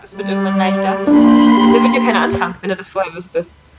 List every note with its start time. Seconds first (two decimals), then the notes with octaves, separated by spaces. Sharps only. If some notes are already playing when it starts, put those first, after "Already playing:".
0.14 G3 D5
1.07 A#3 D4 B5 C6
1.57 G4